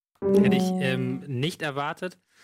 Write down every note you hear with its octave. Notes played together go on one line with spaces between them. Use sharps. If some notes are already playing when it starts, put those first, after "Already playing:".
G3
G#3
F#3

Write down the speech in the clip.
Hätte ich ähm, nicht erwartet.